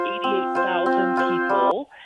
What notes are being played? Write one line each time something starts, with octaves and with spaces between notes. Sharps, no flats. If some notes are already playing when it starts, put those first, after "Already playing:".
Already playing: F4 C5
C4
F4 C5
C4
F4 C5
G3